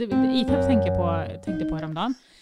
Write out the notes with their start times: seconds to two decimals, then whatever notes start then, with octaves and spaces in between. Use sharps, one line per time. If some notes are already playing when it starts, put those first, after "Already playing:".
0.11 C4
0.48 F#2
1.47 D#4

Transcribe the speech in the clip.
E-Type tänker jag på, tänkte på häromdagen.